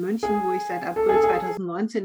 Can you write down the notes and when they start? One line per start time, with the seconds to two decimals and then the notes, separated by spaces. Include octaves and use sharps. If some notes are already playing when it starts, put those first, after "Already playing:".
0.23 G#4
0.96 A4
1.09 G#4
1.14 A4
1.23 G#4